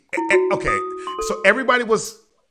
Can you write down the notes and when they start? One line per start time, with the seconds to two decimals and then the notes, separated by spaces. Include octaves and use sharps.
0.17 E4
0.33 F#4
0.68 D#6
1.07 C6
1.19 A4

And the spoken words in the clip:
Okay, so everybody was